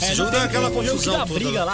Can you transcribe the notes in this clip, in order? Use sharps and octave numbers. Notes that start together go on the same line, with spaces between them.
F2 A#2 F3 F5 F6
F4 C#5 C7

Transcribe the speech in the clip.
Esse É, jogo não deu teve, aquela foi o confusão da toda. briga lá.